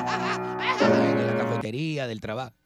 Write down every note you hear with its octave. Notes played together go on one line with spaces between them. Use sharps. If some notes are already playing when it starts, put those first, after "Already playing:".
Already playing: B1 B2 F#3
A#2 G#3 C#4